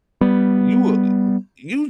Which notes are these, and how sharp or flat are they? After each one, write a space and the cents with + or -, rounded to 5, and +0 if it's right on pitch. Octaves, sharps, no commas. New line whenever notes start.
G3 +0 B3 +0